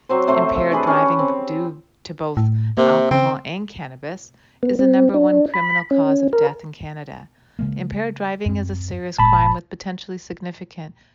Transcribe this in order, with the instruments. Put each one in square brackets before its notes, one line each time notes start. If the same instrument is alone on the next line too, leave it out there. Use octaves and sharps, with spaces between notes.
[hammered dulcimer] F#3 C4 C5
C3 A3 C5
D4 G#4 B4
C#4 G4
C4
[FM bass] A2
[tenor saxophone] C3 [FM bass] A#3
[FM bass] C#3 [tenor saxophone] C4
[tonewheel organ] B3
C4
D4
B5
C#4
A#4
[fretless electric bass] C#3 G#3 A#3
F#2 C4
[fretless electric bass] G1 A#2 G#3 [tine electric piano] A5 B5